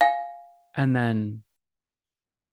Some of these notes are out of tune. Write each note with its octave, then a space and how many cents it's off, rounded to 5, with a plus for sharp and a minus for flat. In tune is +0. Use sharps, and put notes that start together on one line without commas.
F5 +0 G#5 +0